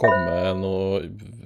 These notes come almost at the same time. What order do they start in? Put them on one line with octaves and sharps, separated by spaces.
E5 B5 C5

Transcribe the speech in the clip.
komme noe